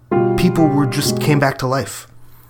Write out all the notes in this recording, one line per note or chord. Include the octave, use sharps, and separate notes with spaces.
B2 G3 F4
G4
B2 G#3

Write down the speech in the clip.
people were just came back to life?